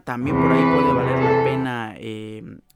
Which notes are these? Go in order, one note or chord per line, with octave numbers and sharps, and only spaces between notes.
E2 C3 E3
B4
E2 C3 E3
A4